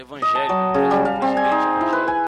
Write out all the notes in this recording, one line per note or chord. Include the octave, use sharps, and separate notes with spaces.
D#5
A5
F#3
C#3
G3
F5
C4
G#5
D#4
E4
B4
G#5